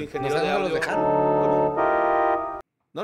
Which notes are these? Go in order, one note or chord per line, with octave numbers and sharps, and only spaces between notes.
G4
D2 F#3 D#4 A4
E4 F4 G4 A#4 D#5